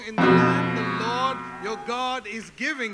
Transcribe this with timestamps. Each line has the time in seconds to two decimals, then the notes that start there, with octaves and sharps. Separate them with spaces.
0.18 F2 B2